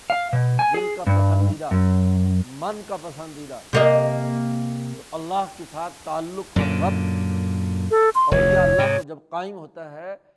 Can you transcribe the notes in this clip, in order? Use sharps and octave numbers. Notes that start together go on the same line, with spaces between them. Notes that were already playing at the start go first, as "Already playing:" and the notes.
F5
B2
G#5
G#4
G2
F#2
C3 A#3 D#5
F#2 A#2 D3
A4
C6
F1 D2 C#5
G#2 C3